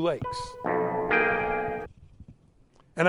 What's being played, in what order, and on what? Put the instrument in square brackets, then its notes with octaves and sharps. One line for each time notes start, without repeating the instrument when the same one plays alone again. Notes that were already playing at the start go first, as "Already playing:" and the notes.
[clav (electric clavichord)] B4
B1 F2
B1 A#3 G#4 G5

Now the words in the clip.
lakes, and